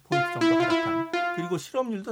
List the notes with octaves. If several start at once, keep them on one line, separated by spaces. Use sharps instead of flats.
F4
E4
F4
E4
F4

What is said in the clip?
포인트 정도 하락한 그리고 실업률도